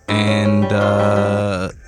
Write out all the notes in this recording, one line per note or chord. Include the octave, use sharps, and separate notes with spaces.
G2 E4
C#4
C#4
G3
C#4 F4
G3
G3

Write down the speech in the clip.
and uh,